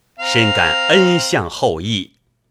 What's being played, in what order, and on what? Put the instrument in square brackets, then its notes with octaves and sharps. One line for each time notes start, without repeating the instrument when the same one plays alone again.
[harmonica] C4 F5 A#5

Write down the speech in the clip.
：“深感恩相厚意。”